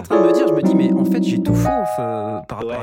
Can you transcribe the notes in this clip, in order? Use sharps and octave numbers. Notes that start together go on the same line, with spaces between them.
E4 F4 G#4 A4 C#5 D5
F#3 G3 C4 D#4 E4
A#1 D4
D#5 F#5 G#5